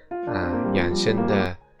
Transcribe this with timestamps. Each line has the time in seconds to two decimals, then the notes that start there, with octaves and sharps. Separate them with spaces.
0.11 F4
0.27 D4
0.43 C4
0.53 A#3
0.64 G3
0.75 F3
0.91 G3
1.07 G3
1.18 A#3
1.28 G4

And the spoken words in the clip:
啊养生的